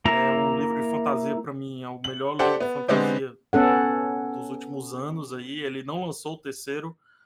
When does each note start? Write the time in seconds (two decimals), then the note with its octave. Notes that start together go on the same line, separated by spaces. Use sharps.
0.05 A#3 E4 A#5
2.04 F#7
2.39 G4 A4 C5 D5 F#5
2.60 B3
2.88 D3 G#3 B3 C4 G4
3.53 B3 C#4 A4 F#5